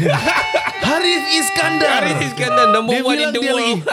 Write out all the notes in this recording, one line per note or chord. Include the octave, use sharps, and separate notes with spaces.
F#5 A5
G4
D#5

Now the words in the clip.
Harif Iskandar. Harith Iskandar Dia one in bilang the world.